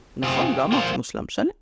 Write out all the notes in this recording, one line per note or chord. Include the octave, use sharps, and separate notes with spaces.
C3 F3 C4 F4 G#4
A#3 F4 C5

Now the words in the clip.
נכון, לא אמרתי מושלם, שלם.